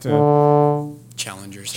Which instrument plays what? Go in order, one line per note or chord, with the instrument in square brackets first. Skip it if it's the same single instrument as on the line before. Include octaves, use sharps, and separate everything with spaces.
[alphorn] D3